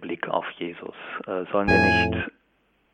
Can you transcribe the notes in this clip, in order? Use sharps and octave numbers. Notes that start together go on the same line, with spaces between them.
F2 A2 G#5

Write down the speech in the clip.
Blick auf Jesus? Äh, sollen wir nicht